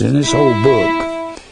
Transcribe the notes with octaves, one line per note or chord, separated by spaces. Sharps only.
E4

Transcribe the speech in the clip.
And this whole book